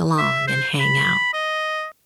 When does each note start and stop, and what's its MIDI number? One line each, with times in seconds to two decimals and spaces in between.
0.18 0.43 76
0.47 0.68 72
0.80 1.31 83
1.33 1.86 75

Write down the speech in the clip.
along and hang out.